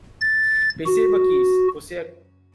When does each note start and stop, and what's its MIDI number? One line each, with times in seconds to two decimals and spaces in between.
0.21 0.70 93
0.86 1.68 66